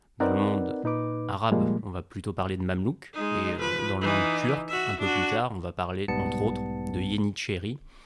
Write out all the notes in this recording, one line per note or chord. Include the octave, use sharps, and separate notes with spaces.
C4 D#4 A#4 B4 D5 F#5
A#2 D#4 B4 D6
A#2 F3 G3 G#3 A#3
G#3 D#4
F3 B4
E3 D#4
F#4 E5
D4 F#4
B1 G#2 G3 B3 A5 C#7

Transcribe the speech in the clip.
Dans le monde arabe, on va plutôt parler de mamelouk. Et euh, dans le monde turc, un peu plus tard, on va parler, entre autres, de Yenicheri,